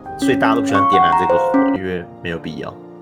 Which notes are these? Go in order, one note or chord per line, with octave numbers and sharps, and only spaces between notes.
C#4
C#4
C#6
F#5
A#5
C5
C#4